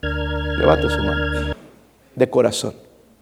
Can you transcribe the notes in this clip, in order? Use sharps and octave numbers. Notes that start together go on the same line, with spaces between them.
D2 D4 A#4 F6 G#6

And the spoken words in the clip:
Levante su mano, de corazón.